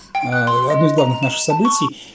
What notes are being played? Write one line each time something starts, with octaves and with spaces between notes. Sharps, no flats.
G5
F#6
C6
D#5
A#5
E7
A5
C#6